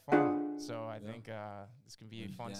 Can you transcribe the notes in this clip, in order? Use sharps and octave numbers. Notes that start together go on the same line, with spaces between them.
D4 F4 G#4 F#5